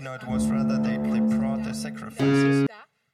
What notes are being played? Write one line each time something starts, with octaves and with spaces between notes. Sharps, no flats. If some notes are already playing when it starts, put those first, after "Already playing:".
D2 A3
C#3